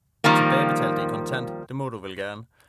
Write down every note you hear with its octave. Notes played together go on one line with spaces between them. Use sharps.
D#3 F3 G3 A#3